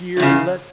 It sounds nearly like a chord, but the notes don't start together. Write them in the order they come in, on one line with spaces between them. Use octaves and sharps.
G2 E2 C#3